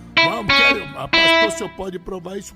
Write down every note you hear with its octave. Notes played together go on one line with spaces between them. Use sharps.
E4
C#4
E4